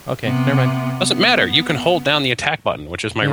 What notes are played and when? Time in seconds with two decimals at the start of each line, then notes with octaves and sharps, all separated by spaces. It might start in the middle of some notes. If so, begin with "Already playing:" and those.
0.24 C3 B3
1.02 B3